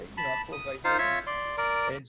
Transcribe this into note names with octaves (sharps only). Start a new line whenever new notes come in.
A5 B5
D#6
D#4 F4 C5 F5
F4 C#5 E5
D5 C6
A#4 D5